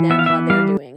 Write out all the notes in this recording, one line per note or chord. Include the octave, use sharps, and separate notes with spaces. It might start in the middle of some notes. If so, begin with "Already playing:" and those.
Already playing: E3
B3 E5
F5
E5
E3
G3 F5